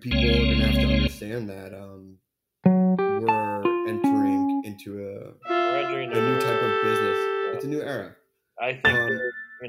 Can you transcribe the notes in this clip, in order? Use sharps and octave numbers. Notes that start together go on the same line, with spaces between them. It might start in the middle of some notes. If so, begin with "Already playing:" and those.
C2 C#3 G#3 A#3 C4 C#5
F#3
G4
A5
F4
C#4
F4 E5
G4 A4
A6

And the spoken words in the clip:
people are going to have to understand that um we're entering into a, we're entering a a new type of business. Yeah. it's a new era. I think Um, you